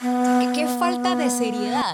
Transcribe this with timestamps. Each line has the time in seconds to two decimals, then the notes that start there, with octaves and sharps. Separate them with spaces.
0.01 B3